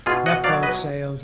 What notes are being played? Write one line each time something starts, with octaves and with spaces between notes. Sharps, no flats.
B2 F4 G#4
D#5 F#5
F#3 D5 F5
B4 D#5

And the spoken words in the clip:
record sales,